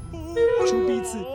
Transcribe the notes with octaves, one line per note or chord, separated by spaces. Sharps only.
A#4
B4
F#4